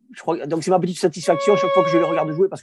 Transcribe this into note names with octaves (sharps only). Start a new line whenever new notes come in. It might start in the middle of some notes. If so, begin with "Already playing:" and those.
C#5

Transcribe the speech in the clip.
Je crois, donc, c'est ma petite satisfaction chaque fois que je les regarde jouer parce